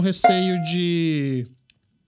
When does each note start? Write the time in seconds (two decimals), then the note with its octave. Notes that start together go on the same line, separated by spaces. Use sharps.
0.24 F5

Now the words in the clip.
receio de